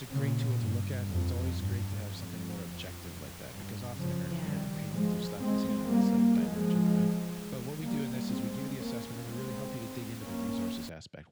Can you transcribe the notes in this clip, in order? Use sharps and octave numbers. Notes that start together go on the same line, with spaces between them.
A#2 C#3
G2
F2
G2
F2
G2
C#3 F3
D#3 G3
F3 G#3
G#3 C4
G3 A#3
F3 G#3
G3 A#3
G#3 C4
A#3 C#4
G#3 C4
A#3 C#4